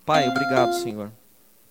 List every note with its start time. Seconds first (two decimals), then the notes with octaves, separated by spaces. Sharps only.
0.14 C4 F5
0.36 F5
0.56 F4 F5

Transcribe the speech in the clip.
Pai, obrigado, Senhor.